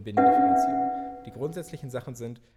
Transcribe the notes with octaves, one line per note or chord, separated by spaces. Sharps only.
C#4 D4 B4 E5 F#5